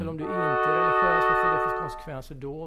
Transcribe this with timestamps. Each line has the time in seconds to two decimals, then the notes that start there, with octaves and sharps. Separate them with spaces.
0.22 F#4 A4 D#5